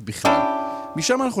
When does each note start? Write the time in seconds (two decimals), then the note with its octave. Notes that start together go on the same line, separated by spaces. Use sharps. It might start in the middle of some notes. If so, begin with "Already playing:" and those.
0.25 C#4 D4 E4 G4